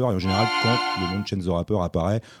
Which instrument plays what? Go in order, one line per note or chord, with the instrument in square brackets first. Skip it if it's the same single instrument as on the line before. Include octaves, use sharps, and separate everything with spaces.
[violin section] D4 F4 F#5 C6 F6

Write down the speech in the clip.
Et en général, quand le nom de Chance the Rapper apparaît,